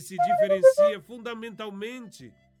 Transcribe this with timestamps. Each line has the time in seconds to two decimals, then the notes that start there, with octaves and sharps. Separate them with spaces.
0.18 F5
0.28 F5
0.38 D#5
0.48 D5
0.62 C5
0.77 D5